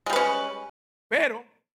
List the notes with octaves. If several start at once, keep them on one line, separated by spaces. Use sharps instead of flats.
G3 G#3 C#4 B4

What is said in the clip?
Pero